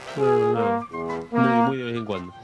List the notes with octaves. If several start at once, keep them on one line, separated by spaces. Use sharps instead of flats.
G#4
A#3
E2
A#3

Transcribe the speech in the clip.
No, no, Muy, muy de vez en cuando.